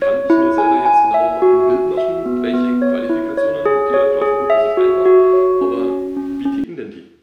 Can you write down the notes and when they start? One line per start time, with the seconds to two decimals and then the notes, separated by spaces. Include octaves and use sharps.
0.02 C#5
0.30 E4
0.58 G#5
0.85 G#5
1.14 E5
1.42 F#4
1.70 F#4
1.97 E5
2.26 B3
2.54 B3
2.82 C#5
3.09 E4
3.37 C#5
3.66 G#4
3.94 C#5
4.22 G#4
4.50 E5
4.77 F#4
5.06 F#4
5.33 C#5
5.61 C#4
5.90 C#4
6.17 C#4
6.46 C#4